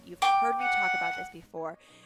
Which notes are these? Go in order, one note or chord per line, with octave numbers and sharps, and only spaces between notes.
G5 D6
F#5